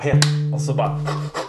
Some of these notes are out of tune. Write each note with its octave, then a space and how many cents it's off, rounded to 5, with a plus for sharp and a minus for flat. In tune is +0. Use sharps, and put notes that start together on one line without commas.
D3 +15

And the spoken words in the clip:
hett. Och så bara